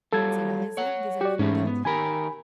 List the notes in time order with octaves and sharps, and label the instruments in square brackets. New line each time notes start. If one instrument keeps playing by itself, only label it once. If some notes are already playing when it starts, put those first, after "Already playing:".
[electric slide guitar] F#3 G3 F4 [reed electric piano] A4 G#6
[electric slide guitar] C#5 F#5
[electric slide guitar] F#4 [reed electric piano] G4 D5
[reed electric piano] G#2 [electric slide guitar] E3 A3 C#4
[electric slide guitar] B3
[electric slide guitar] D#3 G4 A#4 [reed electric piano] G#5 B5